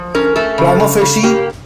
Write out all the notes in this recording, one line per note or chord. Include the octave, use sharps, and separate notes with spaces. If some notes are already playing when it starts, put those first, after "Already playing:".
Already playing: F3
C#4 A#4
A3 A4
C#3
C#3
C#3
A#3 G4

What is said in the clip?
क्राइमा फेशी